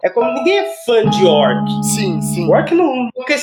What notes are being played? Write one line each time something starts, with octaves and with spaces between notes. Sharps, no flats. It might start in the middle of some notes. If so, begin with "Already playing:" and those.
E5
D2 G#3 G#5